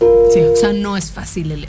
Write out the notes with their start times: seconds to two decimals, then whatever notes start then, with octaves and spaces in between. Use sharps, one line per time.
0.01 F4 A#4